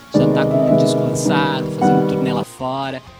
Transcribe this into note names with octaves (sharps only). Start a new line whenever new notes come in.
C3 D#3 G#3 B3 D5
D#5
E5
D#5
C3 D#3 G#3 B3 E5
D#3 G3 B3
D#3 G3 B3 F#5